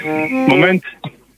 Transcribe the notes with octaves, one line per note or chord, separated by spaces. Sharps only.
D#3
C4
F#3